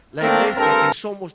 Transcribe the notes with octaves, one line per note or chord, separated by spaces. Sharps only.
A3 A#3 C4 D4 A#4
G2 C4 A4 A#4